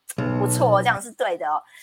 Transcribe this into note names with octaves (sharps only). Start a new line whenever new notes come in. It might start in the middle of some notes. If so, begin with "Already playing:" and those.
B1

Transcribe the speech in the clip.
不错，这样是对的哦。